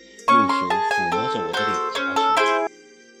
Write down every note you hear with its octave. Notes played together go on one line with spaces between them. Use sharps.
C#4 C#6
C6
G#4 A5
G#5
C4 A4
F#4 A4 C5
C#4 C5
A4
E4 G#4 C5